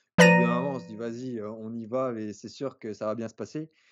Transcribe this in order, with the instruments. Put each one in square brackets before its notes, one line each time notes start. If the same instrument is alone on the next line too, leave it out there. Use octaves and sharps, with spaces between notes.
[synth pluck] F3 B4 D5 A#5 A#6 D#7